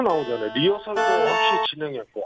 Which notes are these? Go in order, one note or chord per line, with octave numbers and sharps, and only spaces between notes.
A3
A3 A#3 A4 A5 F#6
A5 A#5 C#6